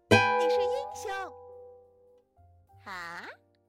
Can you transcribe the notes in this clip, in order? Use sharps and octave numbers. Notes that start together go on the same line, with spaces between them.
B4 G5 G#5